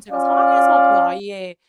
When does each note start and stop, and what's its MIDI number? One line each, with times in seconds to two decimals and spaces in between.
0.11 1.16 61
0.11 1.16 65
0.11 1.16 74
0.11 1.16 77